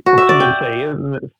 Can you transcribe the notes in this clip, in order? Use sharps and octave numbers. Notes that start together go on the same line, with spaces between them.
F#4
E5
D5
G5